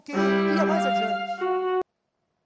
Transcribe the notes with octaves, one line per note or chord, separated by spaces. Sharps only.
G3 E4
F5
F#4